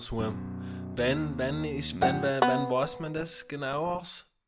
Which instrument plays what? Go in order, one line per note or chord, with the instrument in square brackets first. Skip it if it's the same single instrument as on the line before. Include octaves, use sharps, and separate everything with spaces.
[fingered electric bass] F#2 B2
D#2
[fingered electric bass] G#2 F3 [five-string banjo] G4 F#5
[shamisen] B3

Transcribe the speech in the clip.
heim. Wenn, wenn ist, wenn, wenn, wenn weiß man das genauer?